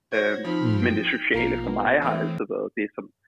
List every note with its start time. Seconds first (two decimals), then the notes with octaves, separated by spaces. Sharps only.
0.12 F#4 C5 C#5 G#6 A#6
0.45 F3 C4 D#4 B5 F6
0.79 G5
1.34 A#1 B2 A#3 F4 F5 A#5 C7
1.64 B3
2.02 A2 E3 C4 E5